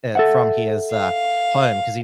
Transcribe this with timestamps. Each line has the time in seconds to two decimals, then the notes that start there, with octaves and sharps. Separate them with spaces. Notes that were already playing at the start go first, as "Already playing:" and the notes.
0.15 A4 E5 F#5
0.91 F5